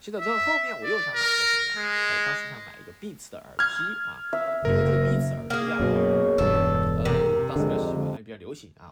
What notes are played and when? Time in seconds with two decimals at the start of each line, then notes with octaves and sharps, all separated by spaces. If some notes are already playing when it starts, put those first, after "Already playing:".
0.19 E5
0.84 D5
1.15 A#4
1.77 G#3
3.59 F6 G#6
4.33 E5
4.65 F#1 F#2 A#4
5.50 A#3 G#4
5.80 F#2 B2 C#5
6.38 E1 G2 A4
7.05 C3 A#4
7.56 F2 D3 G#3